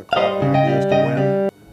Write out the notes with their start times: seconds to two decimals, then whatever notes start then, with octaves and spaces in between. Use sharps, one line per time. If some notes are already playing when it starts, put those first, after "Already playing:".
0.13 F5
0.16 G3 C5 D#5
0.42 C#3
0.54 D#5 G5
0.67 G3
0.91 C#3 D#5 G5
1.17 G3